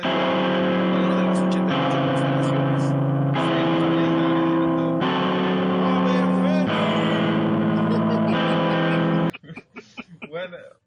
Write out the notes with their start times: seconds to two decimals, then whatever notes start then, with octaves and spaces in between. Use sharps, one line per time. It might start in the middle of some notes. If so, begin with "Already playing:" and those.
0.05 F#3 C4 E4 G#4
1.70 C#3 E3 C4
3.36 E3 C4 E4 G#4
5.01 F#3 C4 F#4 A4
6.67 A2 E3 G#3
8.33 E3 G#3 C4